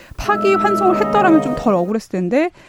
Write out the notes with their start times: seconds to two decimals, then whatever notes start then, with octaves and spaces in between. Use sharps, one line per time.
0.25 B1 A2 G#3 D#4 E5
0.84 D#2 C#3 G#3 B3 D#4 D#5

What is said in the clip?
파기 환송을 했더라면 좀 덜 억울했을 텐데